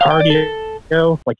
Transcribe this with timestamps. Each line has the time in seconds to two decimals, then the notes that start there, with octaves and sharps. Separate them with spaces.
0.01 F5
0.10 G5
0.20 D5
0.30 A4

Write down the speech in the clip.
cardio. Like